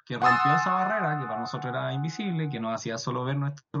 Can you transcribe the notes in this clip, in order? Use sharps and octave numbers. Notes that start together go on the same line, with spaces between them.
F#5 G#5 C6 D#6 E6 A6